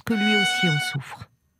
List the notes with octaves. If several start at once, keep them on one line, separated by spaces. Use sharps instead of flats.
F#5